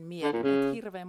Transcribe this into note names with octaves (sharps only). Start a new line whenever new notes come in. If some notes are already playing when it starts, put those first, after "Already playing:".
D3
A#2
C#3